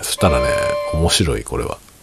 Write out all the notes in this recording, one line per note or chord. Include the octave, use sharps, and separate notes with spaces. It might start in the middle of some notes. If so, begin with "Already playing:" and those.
D5 C6